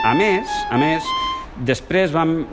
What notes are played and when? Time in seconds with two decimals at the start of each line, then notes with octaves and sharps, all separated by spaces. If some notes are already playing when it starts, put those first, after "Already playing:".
Already playing: A5
0.48 G#5
0.76 A5
1.05 C6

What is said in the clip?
A més, a més, Després vam,